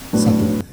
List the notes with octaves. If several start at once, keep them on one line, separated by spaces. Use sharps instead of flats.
A2 F#3 B3 D4